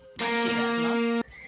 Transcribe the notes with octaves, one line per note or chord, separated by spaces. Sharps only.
A#3
A#3